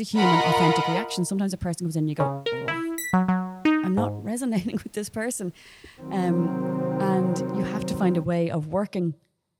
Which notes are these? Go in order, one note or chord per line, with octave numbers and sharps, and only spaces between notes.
F4 A#4 D#5 F#5 A#5 B5
C#3
A#4
E4
B6
F#3
F#3
D#4
G#2
C3 D#3 F#3 C4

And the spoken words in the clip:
a human, authentic reaction. Sometimes a person comes in and you go, oh, I'm not resonating with this person. Um, and you have to find a way of working